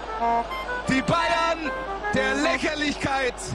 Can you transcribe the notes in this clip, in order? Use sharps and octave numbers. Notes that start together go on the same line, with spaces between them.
A4
A#3
C6
B4
D5
A#5
C5
G4
G#4
G#3
C4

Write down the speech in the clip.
Die Bayern der Lächerlichkeit